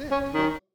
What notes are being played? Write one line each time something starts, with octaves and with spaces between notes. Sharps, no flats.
C#4
D#3